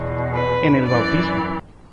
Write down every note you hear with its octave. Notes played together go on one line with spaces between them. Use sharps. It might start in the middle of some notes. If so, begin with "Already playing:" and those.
Already playing: E2 B2
B4
F#2 E3 D5